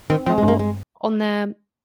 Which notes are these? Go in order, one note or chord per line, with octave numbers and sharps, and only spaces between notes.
D#3 C4
F3 C4
G#3
G2
A#3
G#3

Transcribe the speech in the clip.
to one